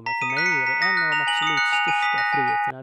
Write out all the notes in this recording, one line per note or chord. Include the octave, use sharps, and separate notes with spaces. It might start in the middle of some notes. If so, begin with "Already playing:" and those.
A#5 B6
D#6 D#7
C#7
F#6 B6
C#7
A#5
A#5 B6
D#6 A#6
F#6
A#5 F7
G#5 F#7
F7
D#6 C#7
F#6 C#7
G#5 F7
G#5 D#7
D#6 B6
F#6 A#6
G#5
G#5